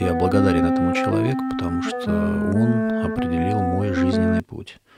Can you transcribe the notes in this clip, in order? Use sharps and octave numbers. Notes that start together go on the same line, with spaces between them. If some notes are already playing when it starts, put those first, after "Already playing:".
Already playing: B3
C4
C4
E4
C4
A3
B3
G#3
A3
B3
C4
C4
A3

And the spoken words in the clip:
Я благодарен этому человеку, потому что он определил мой жизненный путь.